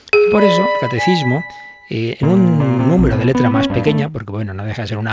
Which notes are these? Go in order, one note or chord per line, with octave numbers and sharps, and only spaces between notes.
G#4
D5 B5
G#5 B6
A#2
A#2
C3
A#1
B2
B3
C#4
G2
A3